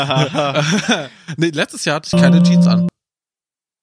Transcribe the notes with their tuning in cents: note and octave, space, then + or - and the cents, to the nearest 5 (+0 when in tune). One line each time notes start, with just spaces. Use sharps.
F3 +5 D5 +0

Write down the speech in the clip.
nee, letztes Jahr hatte ich keine Jeans an.